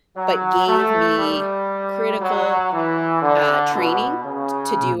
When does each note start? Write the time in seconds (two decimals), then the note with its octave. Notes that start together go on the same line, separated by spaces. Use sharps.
0.16 F#3
0.67 A3
1.18 G3
2.20 F#3
2.71 E3
3.22 D3
3.73 B2
4.24 C#3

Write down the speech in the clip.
but gave me critical uh, training to do mm.